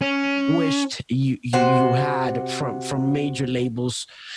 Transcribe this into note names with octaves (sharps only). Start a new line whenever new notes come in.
C#4
C3 F#4 C5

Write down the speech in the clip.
wished you you you had from from major labels